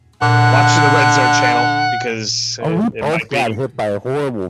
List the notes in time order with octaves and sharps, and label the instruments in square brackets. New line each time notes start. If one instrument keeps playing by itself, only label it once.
[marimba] A#2 [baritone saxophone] D3 [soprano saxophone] F#5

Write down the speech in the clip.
watching the Red Zone channel because oh, it, it both got be, hit by horrible